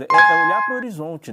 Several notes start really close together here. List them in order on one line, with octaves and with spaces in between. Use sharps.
C6 G#5 G#6